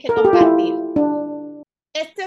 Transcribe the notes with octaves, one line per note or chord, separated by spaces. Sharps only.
A#4
A4
G4
F4
E4
D4